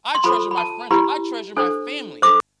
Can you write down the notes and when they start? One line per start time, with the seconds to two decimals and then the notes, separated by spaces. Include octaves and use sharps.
0.15 C6
0.24 F4 A4 C5 B5
0.51 B5
0.58 A5
0.91 E4 G4 B4 B5
1.57 D4 A4 C5
2.22 D4 A4 C5 D6